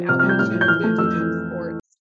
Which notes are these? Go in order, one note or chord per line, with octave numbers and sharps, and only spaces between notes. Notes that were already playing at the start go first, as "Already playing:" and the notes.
Already playing: F3
C3 F6
F6
G3
G6
A2 F6
F3
G6
E3 F6
A3
F2 E6
E3